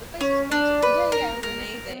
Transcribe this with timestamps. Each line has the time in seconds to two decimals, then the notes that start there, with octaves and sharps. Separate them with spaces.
0.21 C#4 C#5
0.51 D4 D5
0.82 B4
1.12 A#4
1.43 A#4